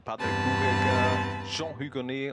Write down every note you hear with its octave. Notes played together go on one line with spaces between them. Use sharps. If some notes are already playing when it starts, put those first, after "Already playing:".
E2 G2 C3 B4 A5